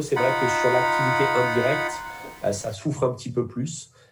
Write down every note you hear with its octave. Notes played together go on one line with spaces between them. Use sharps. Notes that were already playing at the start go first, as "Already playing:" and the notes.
D#4 F4 F#5 B5